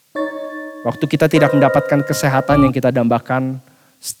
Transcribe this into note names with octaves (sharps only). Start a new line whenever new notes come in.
D#4 C#5 A6
B4 C5 D#5 F6 A#6
A#1 C#4 D6